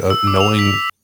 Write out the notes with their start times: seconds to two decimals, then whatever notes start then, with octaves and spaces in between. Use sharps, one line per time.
0.10 E6
0.27 D6
0.40 F7
0.59 B6